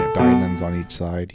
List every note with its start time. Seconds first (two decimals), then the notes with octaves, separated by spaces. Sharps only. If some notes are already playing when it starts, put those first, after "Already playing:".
Already playing: A4
0.19 B2